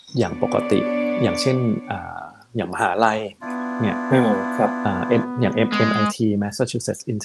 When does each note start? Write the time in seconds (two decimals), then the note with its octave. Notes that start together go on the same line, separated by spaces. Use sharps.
0.25 B3 D4 C#5 D5
3.41 B3 D4 E4 F4
5.73 G#3